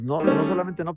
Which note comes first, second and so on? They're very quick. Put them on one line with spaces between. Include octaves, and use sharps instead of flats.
D#3 G3 C#4 A3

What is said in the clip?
no, no solamente no